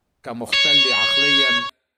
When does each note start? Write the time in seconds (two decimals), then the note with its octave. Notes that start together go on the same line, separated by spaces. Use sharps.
0.53 C#5